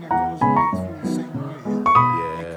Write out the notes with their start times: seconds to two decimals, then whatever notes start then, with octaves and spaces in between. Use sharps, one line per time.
0.11 E2 F#5 A#5
0.41 C#3 G#3 B3 G#5 B5
0.56 A#5 C#6
0.72 F#2
1.03 D#3 F#3 B3
1.34 C#3
1.65 G#3 B3
1.86 C#6
1.95 B2 B5 D#6